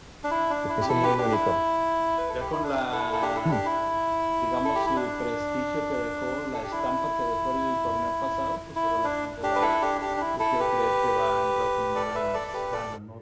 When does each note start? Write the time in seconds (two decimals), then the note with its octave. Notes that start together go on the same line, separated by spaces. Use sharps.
0.24 D4
0.31 E4
0.50 D4
0.69 E4
0.81 G4
0.89 E4 A4
1.03 G4 B4
1.18 D4 G4
1.33 E4
2.18 B4
2.29 A4
2.40 G4
2.52 E4
2.64 D4
2.92 E4 A4
3.12 A4
3.22 D4 G4
3.36 E4 A4
3.51 D4 G4
3.66 E4
4.65 A4
4.75 G4
4.86 E4
4.96 D4
6.54 A4
6.63 G4
6.72 E4
8.75 E4
9.04 D4
9.43 D4 G4
9.56 B4
9.62 E4 A4
9.82 D4 G4
10.01 D4 G4
10.17 D4
10.21 E4
10.40 E4 A4
10.59 G4 B4
11.95 A4 D5
12.15 B4 E5
12.34 A4 D5
12.48 D5
12.53 G4 B4
12.72 A4 D5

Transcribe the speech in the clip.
Se puso Sí. muy bonito. Ya con la, Hmm. digamos, el prestigio que dejó, la estampa que dejó el torneo pasado, pues ahora la gente va, yo quiero creer que va a entrar con más ganas, ¿no?